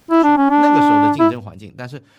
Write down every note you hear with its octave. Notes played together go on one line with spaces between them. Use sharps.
E4
D4
C#4
D4
E4